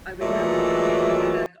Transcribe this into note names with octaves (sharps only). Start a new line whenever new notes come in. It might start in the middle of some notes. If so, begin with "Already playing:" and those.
A#2 E3 F#3 G#3 A3